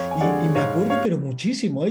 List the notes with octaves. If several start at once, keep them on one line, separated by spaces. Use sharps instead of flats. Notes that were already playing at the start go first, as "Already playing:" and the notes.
Already playing: F2 C#5 F5
G#5
D3 G#3 D5 F#5
G#2 C#5 F5
C#5 F5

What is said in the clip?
Y, me acuerdo, pero muchísimo, ¿eh?